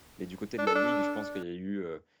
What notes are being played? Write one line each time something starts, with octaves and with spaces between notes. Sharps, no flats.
D4
A4
D4